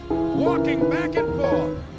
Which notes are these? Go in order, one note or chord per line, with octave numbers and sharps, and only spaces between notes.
E3 G#4
C#3
A#4
E3
D#3 B4
D#3
A#4
E2
C#5
D#3 B4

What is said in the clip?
walking back and forth,